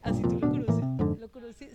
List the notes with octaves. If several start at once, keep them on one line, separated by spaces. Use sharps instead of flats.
B1 G2 A#2
C2 F2 A#2
D1 B1 B2 D4
A2 E3 A#3
C3
F2 G#2 D3